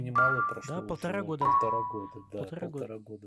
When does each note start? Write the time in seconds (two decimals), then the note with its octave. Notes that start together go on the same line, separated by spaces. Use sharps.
0.16 D6 F6
1.41 B5 C#6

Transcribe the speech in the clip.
ни мало прошло. Да, полтора года. Полтора года, да, Полтора полтора, года.